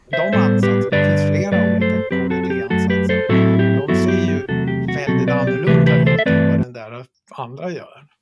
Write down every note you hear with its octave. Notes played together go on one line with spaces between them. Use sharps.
C5 E5
A2 G3 B3 A4 C5
G4 B4
G2 D3 G3 B4 D5
G2 F#3 A3 B4 D5
A4 C5
F#2 F#3 C4 G4 B4
F#4 A4
F#4
G4
F#2 F#3 A3 F#4 A4
G4 B4
A4 C5
A2 F#3 C4 E4 F#4 A4
G4
G2 F#3 B3 E4 F#4 A4
G4
G4
E2 C3 F#3 A3 F#4 A4
G4
F#4
C2 B2 F#3 C4 F#4 A4
B4 D5
G4
D2 C3 E3 A3 G4 B4
G4 B4
A4 C5
E5
G2 E3 A3 C4 B4 D5